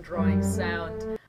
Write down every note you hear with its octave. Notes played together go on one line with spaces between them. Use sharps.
F#2 G3
A3